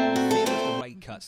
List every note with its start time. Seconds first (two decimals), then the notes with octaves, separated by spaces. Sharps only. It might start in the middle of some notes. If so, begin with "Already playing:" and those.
Already playing: A#2 A3 C4
0.16 F#4
0.31 A4
0.46 A#2 A3 C4 C5